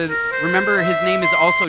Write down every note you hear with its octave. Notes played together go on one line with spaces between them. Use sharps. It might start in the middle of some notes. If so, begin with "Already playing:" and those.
A#4
C5
E5
C6
C6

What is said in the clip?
of, remember, his name is also